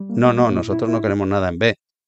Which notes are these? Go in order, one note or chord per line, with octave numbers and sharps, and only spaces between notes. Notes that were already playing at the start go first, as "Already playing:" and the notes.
Already playing: G3
A#3
A#3
A#2
E4
E4
E4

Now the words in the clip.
no, no, nosotros no queremos nada en B.